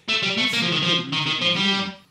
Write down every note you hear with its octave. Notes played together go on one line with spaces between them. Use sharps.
A3
G3
A3
A#3
F3
D#3
F3
D#3
D#3
F3
G3